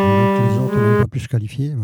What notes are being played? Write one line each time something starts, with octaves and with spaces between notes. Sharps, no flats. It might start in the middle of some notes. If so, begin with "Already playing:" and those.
Already playing: G3
G#3